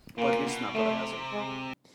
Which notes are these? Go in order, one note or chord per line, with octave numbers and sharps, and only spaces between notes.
A#2 A#3
B2
C3 A3
G#3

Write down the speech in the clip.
på att lyssna på dig alltså.